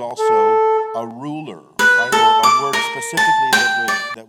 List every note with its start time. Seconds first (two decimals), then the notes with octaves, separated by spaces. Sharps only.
0.19 A4
1.79 B4
2.12 A4
2.43 D6
2.73 A#4
3.17 A5
3.53 G5
3.88 D5